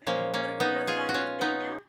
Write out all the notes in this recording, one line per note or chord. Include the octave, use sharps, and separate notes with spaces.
A#2 F3 G#3 A#3 C#4
A#3 C#4
B3 D#4
F4 G#4
F#4
C#4 F4
B3 D#4